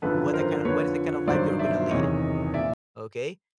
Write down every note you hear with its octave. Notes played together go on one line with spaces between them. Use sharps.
G#1 F#2 D3 F3 A4 B4
A#4 C5
F2 D3 F3 B4 C#5
G1 G2 D#3 F#3 C5 D5
D5 E5
E1 E2 C3 D#3 C#5 D#5
A#2 F3 D5 E5